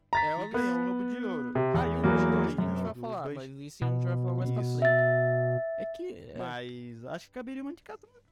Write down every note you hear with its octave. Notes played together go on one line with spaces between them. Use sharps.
A#5 A6 B6
B3
C3
E2
E2 F#3 A#3
F#2
B2
E5 A6